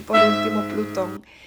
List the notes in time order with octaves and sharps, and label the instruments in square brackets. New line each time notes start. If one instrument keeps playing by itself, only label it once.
[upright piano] G#2 [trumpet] E5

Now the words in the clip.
por último, Plutón.